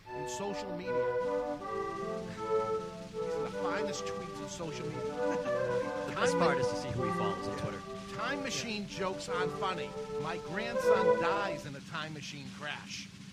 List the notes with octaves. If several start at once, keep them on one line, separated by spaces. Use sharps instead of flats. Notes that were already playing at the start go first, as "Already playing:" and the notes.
B2 A5
B3 D4
B2 B4
B3 D4
A2 G4
F3 A3
A2 A4
F3 A3
E3 A4
B4
A4
G3 D4 B4
A4
A4
E3 G4
G3 D4
B2 A4
A4
B3 D4
B4
B2 D5
C5
B4
C5
B3 D4
F3 B4
B3 D4
F3 G4
B3 D4
C3
E3 G3 D4
C3
E3 G3 D4
D3 B4
A4
G4
A4
G3 C4
D3
G3 C4
C5
A2 B4
G3 C4 E4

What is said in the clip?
in social media. These are the finest tweets in social media. The best part is to see who he follows on Yeah. Twitter. Time machine jokes aren't funny. My grandson dies in a time machine crash.